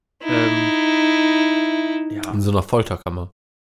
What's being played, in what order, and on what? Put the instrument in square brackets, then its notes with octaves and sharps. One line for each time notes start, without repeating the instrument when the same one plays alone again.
[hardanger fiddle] D#4 E4